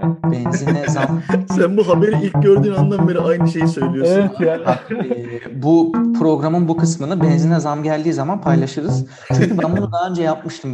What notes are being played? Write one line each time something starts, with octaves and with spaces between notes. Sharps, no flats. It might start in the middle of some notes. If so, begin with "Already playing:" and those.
E3
E3
F3
E3
D#3
E3
F#3
F#3
E3
D#3
D3
C#3
D3
E3
F3
E3
E3
F3
A#3
E3
E3
E3
C3
C3
A2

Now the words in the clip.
benzine zam. Sen bu haberi ilk gördüğün andan beri aynı şeyi söylüyorsun. Evet ya. e, bu programın bu kısmını benzine zam geldiği zaman paylaşırız. Çünkü ben bunu daha önce yapmıştım.